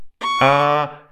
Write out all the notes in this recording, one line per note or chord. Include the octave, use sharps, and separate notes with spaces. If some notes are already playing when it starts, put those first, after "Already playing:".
C#6